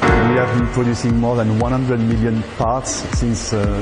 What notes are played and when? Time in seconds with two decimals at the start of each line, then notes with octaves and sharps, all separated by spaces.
0.02 F#2 A#2 D3 F#3 A#3 F#4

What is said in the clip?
We have been producing more than 100 million parts since uh,